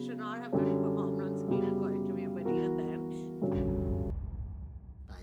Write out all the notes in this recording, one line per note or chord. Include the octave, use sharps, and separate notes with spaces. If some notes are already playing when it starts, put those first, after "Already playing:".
Already playing: C#3 F#3 B3
F#2 D3 G3 C#4
F#2 C#3 G3 B3
E3 B3 F#4 A#4
G2 D3 F#3 C#4